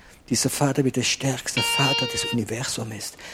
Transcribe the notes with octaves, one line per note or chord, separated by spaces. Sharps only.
A#4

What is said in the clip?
dieser Vater, wie der stärkste Vater des Universums ist.